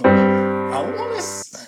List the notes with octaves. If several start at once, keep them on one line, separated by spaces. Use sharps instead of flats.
G2 G3 C4